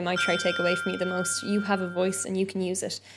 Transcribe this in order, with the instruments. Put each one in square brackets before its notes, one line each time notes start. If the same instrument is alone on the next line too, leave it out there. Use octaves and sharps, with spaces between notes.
[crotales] F6 G6 D7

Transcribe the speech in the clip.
might try to take away from you the most. You have a voice and you can use it.